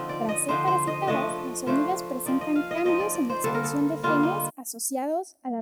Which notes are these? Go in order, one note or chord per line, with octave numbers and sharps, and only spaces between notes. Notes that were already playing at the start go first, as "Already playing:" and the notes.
Already playing: D3 F3 C4 D#4
D5
D#5
D3 F3 C4 D#4 C5
C5
D#5
F3 A3 D4 D#5
F3 A3 D4 C5
F3 C4 D#4 D5
D#5
F5
D#5
F3 C4 D#4 D#5
D5
D5
C5
D3 G3 A#3 A4
A#4
A4
D3 G3 A#3 F4
D#4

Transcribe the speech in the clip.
tras ser parasitadas, las hormigas presentan cambios en la expresión de genes asociados a la